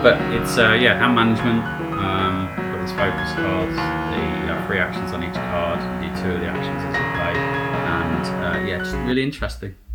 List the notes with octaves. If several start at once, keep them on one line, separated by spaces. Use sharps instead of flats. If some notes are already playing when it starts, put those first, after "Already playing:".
Already playing: C#2 D#3
F#3
F#3 G#6
C#3
D#2 G#6
F#6
E3
D#6
G#1 E6
F#3
D#2 G#6
G#6
E3 F#6
D#2
F#3
A#1
F#3
B1
F#3
F#1
C#3
E1 A#6
G#6
C#3 A#6
G#6
B1
F#3
F#3 A#6
F#6
C#3